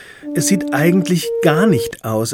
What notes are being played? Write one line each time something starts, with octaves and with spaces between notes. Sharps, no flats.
D4
A#4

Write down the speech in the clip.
Es sieht eigentlich gar nicht aus.